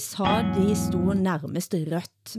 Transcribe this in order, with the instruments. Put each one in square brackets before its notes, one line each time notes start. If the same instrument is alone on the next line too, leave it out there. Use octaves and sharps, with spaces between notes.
[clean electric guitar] E2 G#2 F#3 G#5